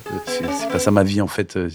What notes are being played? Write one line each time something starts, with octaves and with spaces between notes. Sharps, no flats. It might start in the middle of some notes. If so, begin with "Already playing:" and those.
G#4
B3
B3
C#4
A3
B3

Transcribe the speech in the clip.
Euh, c'est pas ça ma vie, en fait.